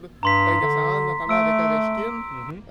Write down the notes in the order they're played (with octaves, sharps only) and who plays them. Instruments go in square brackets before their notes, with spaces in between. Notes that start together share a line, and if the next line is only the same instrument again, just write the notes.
[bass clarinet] G2 [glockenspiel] A#5 C6 B6
[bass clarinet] D3
[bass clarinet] A3 [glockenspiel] E6 D7